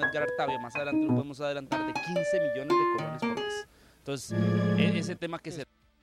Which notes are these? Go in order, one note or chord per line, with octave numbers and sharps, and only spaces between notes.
G#6
B4
A5
D#7
D#4
B2
D#4
G#5
D5
F4
D#3
A#3
G#4
A2 F3 G#3 D5 G#6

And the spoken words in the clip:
Edgar Artavia, más adelante lo podemos adelantar, de 15 millones de colones por mes. Entonces, e- ese tema que se...